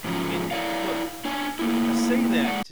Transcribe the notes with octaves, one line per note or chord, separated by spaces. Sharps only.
G#2 C#3 F3 F#3
E4 C#5 D5 F5
D4 C#5 G#5
A3 A#3 E4
G#3 D5 F#5